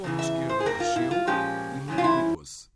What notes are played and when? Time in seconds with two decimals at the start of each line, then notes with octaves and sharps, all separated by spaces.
0.04 E2 C#3 E3
0.19 E5
0.49 C5
0.60 G#4
0.66 G2 G3 A#3 A#4
0.80 F4
0.96 E4
1.11 F4
1.27 A#2 F3 G#3 C#4 G4
1.88 G#2 E3 G3 C#4
1.98 F4
2.04 E4